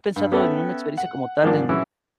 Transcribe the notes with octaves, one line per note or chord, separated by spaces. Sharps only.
G2
B3 C#4 A4 B4 E5 G5
F#5
G#2 D#3 F3 G3 A#3 D4
E3 F#3 C#4 E4 B4 E5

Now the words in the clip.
pensado en una experiencia como tal en,